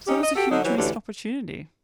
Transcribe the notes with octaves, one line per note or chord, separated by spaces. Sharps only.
C#4 D#4 G4
D#5
F#4 G4 A4
D3 F#3 D#4
E3 F#3 G3 C5 C#5
D2 E3 C#4 D4 G4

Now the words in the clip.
So it was a huge missed opportunity.